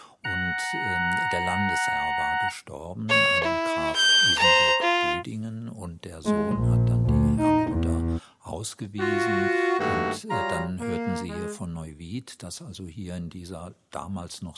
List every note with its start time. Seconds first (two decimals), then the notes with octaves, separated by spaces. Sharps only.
0.24 F#5 A#5 F#6
3.09 C#5
3.44 E4
3.96 G6
4.39 C5 A#5
4.82 F4
6.25 G#3
6.56 A#1
7.05 D2
7.40 D#4
7.71 E2
8.99 F4 F#4
9.79 G2 D#3 A3 A#3 F#4
10.30 F#3 G3 F4 A#5
10.80 A#3
11.29 G#3